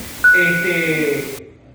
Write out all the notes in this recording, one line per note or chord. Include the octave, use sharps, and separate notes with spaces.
F#6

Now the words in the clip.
este,